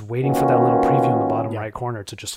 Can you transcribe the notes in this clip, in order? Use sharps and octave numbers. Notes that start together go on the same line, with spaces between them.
D#3 A#3 C#4 F4 F#4 B4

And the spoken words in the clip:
waiting for that little preview in the bottom right corner to just